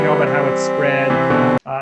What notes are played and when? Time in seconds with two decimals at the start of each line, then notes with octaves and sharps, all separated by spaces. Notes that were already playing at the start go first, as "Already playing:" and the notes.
Already playing: E3 G3 B3
0.26 C4
1.10 C3 E3
1.30 B2 D3